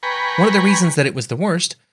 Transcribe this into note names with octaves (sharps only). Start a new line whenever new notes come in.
B4 G5 G#5 A#5 B5 C#6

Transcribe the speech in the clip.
One of the reasons that it was the worst